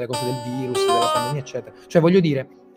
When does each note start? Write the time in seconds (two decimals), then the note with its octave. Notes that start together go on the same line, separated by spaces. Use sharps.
0.13 D4
0.75 G4
0.88 F4
1.02 D#4
1.15 D4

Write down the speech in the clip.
le cose del virus, della pandemia eccetera. Cioè voglio dire,